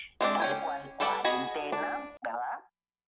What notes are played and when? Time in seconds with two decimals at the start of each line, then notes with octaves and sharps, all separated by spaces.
0.21 G#3 C4 D4 D5
0.40 C#4 G5 G#5
1.00 G3 A4 B4 D5 F#5
1.24 F#4 G#4 D#5 B5
1.72 D4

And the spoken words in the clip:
tal cual cuarentena, ¿verdad?